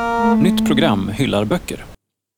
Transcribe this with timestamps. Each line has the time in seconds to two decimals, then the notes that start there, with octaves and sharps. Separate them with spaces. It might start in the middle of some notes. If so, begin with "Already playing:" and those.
Already playing: A#3 A#4
0.20 A3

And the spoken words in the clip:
Nytt program hyllar böcker.